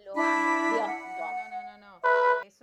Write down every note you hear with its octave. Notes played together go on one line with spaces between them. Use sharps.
D4 E4 B5
F#5
B4 E5